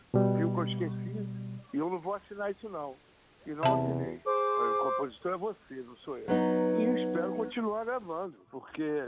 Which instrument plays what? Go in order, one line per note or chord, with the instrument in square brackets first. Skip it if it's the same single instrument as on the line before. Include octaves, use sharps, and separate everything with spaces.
[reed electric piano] B2 G3
[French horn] E2 [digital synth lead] C3 [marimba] E5 A5
[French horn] G#4 [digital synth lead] C5 [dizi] D6
[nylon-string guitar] F#3 B3 D#4